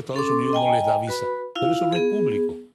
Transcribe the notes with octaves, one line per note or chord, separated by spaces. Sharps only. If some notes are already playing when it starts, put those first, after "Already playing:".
C#4 A4 C6 D6
D#5 G5 G#5 A#5
F#4 B4 B5
E4 F4 F5
B3 G#4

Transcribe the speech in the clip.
Estados Unidos no les da visa. Pero eso no es público.